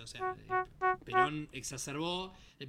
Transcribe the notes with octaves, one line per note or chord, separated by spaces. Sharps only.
F#4
F#4
F#4
F#4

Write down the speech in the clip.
O sea, eh, Perón exacerbó el